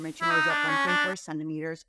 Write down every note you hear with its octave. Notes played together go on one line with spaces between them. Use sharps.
E4
D#4
D4
C#4
D4